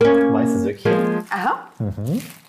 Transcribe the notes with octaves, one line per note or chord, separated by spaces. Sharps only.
A#3 C#4
F3 G#3 A#3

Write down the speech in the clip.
weiße Söckchen. Aha.